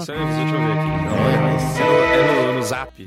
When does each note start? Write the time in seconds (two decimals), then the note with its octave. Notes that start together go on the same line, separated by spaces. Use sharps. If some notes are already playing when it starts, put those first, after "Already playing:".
0.12 D#3 D#4
1.09 G#2 C3 D#3
1.74 E4 A4 B4 D#5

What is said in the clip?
Senhor me avisou, deixa eu ver aqui. É, vai ser é, no, é no, no zap.